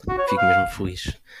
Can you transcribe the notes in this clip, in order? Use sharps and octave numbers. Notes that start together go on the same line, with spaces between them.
F#4
C#5
B4
F5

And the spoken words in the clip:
Fico mesmo feliz.